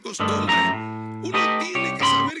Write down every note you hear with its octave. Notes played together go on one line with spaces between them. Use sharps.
G2 D3 D#3 A3
F#2 F3 A3 G4 A#5
A2
A3 D#4 G4 B4 D#5
C2 G4 C#5
G#2 C#3 G4 C5 B5 C6